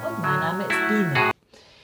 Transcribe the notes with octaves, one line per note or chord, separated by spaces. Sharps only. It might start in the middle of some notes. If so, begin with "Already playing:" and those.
Already playing: A2 C#4
F#3
A3 E4 F#4
A2 F#4 G#4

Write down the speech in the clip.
Und mein Name ist Biene.